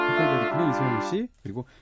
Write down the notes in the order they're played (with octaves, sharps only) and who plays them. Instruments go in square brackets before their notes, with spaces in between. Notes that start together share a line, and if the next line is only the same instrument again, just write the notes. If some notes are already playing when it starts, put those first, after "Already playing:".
Already playing: [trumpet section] A3 D4 F4
E5
G3 D4 F4
F5